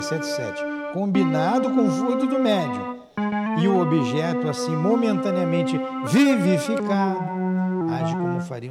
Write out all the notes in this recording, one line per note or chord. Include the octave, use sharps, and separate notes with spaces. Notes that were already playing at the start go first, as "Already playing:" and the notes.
Already playing: D4
C4
B3
G#3
G#3
A3
A#3
B3
C4
D4
C#4
D4
C#4
G#3
G3
F#3
E3
E3
F#3
F3